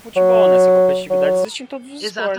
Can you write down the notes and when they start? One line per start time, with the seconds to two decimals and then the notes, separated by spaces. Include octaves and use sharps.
0.16 F#3
1.10 F#3